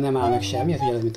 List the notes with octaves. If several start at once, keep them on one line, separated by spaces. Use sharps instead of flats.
F#2 F5
G2 F#5
G5
G#5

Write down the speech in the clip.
nem áll meg semmi, ez ugyanaz, mint